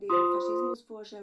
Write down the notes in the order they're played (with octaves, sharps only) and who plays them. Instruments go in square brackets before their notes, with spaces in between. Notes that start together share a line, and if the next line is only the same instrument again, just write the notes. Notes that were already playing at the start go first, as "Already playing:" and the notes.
[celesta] F4 C5 C6 D#6